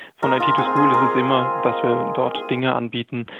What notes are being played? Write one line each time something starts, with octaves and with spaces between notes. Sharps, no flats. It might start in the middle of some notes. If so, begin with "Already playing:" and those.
G#3 A#4
F4
C4 F4 G#4
G#4
G#3 A#4
C4 F4
G#3
F4
G#3 G#4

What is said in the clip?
von IT to School ist es immer, dass wir dort Dinge anbieten,